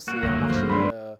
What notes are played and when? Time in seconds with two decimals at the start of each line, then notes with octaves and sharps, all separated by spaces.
0.08 A#3 F#4 F#6
0.23 G1 D2 G#2 F#3 A3 A#6
0.49 G2 D#3 F3 C5
0.70 G#3 D4 B5 C6